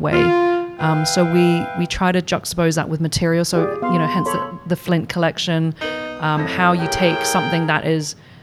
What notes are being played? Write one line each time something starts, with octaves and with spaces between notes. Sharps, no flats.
F4
B4 E5 F5 G5
F4 G4 G#4 D5
B3 F5 C6
A4 C#5 B5
B3 D#4 D#6 F#7 G7
F2 A2 A4 A#6
G4 G#4 A#4 G5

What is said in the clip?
way. Um, so we we try to juxtapose that with material. So you know, hence the, the Flint collection, um, how you take something that is